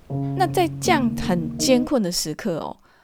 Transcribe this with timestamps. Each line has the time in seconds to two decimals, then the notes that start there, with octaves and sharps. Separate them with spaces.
0.10 C#3
0.47 C#3
0.85 D#2
1.21 D#2
1.59 D#3